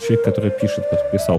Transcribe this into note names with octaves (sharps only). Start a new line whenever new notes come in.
A#4
D5
C5
D5
E5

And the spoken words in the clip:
человек, который пишет, подписал